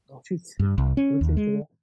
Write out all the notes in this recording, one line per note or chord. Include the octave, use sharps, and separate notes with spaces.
G2
C2
C#4
D#2
G#3